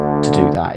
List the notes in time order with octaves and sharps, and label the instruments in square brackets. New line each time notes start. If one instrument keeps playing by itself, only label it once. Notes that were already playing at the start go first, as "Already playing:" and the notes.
Already playing: [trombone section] D2 D3